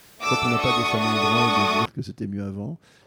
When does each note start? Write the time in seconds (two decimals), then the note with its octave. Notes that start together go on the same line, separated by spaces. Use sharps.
0.21 A3 D4 F#4 A4 D6 E6
0.60 C#6 D#6
0.99 C#6 D#6